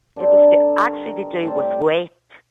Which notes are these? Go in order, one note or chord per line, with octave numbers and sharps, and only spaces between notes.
G2 D3 G3 C4 D4
D#4
A4
A4
A#4
A2 G3 C4 A4
G4